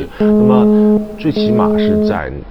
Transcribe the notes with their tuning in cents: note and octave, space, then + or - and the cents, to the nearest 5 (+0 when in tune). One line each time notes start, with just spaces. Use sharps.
G#3 +30
G#3 +35